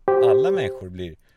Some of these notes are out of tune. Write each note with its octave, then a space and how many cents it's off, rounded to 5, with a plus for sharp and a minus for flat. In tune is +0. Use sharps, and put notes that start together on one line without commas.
G4 +0 C5 +0